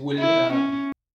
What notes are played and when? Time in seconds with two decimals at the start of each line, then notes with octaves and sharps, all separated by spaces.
0.19 E4
0.53 C#4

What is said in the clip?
will uh,